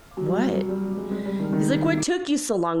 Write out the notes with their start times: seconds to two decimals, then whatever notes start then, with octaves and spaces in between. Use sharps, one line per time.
0.17 F#3
0.26 G3
0.54 F#3
0.69 G3
0.97 G#3
1.11 G#3
1.26 G3
1.39 D#3
1.53 D#3